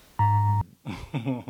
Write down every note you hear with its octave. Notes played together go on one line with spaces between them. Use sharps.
G#2 A#5